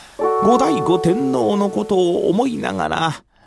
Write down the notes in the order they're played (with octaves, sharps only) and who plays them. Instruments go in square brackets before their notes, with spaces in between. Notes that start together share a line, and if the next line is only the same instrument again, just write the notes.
[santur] F#4 A4 D5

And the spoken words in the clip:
五代五天皇のことを思いながら、